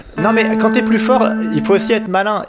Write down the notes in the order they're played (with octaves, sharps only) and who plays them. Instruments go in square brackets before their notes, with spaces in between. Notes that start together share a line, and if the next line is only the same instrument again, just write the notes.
[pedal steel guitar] A3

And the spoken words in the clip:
Non, mais quand t'es plus fort, il faut aussi être malin.